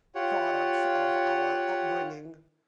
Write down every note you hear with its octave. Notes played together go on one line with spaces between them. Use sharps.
F4 G4 C#5 F#5